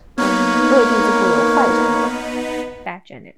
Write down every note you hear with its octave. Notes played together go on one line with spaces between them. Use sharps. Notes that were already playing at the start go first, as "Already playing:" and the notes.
A#3 B3 D#4 A#4 B4 C#5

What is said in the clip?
嗯，恶地就会有坏 Janet，Bad Janet。